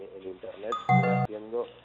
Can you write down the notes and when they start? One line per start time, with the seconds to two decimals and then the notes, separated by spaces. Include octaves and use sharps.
0.72 D#6
0.89 C3 F#3 F#5
1.03 B4 D#5